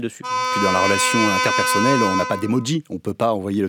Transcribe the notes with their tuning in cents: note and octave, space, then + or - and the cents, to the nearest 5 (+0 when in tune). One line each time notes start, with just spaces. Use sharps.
B3 +45